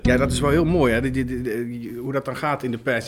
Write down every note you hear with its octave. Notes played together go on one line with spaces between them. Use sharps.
D#1 A#1 E2 B3